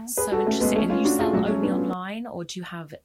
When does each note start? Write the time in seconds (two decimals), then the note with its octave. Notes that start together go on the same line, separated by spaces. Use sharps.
0.17 G#4 B4
0.32 F#4 A4
0.47 A3 C#4
0.60 G#3 B3
0.76 A3 C#4
0.90 C#4 F4
1.04 D4 F#4
1.19 F4 G#4
1.33 F#3 A3
1.47 A3 C#4
1.63 B3 D4
1.71 C#4 F4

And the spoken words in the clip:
yeah. So interesting. And you sell only online, or do you have?